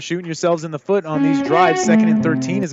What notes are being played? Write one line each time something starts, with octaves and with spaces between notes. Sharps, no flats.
C#4
F#4
A3
C3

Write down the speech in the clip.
shooting yourselves in the foot on these drives. Second and thirteen is